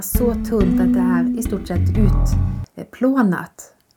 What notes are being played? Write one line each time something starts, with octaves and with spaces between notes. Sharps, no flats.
A3
B3
E4
F#2
E1
F#2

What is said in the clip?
så tunt att det är i stort sett utplånat.